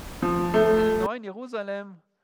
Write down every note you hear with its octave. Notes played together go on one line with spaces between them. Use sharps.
F3
A3